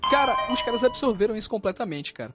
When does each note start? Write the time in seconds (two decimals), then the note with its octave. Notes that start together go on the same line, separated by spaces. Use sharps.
0.04 C6
0.15 G5
0.27 C6
0.38 D#5
0.50 B5